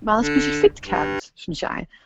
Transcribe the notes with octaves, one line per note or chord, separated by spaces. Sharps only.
D3
G2